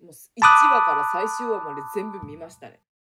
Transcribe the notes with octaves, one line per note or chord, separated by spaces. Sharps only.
A5 B5 D6 D#6 F#6